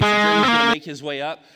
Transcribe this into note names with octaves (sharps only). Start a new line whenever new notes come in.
G#3
C4
A#3